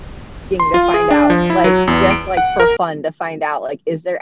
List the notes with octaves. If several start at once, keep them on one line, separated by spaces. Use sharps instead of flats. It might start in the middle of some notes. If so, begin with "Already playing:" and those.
C6
F4
G#4
D4
F3
E4
F#3
E2
D7
F#5
A#4